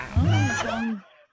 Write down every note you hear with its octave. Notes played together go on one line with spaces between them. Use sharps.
F2
E3
G#2